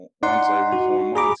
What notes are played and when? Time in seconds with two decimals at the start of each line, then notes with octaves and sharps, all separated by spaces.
0.23 D#4 D5 F#5 C6
0.72 F#4
1.15 G#4 G#5 A#5 B5 D6